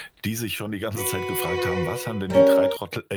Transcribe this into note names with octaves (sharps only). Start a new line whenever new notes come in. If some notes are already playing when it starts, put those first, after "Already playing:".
F#4 B4
G3 C#4 A#4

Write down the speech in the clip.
die sich schon die ganze Zeit gefragt haben, was haben denn die drei Trottel, äh,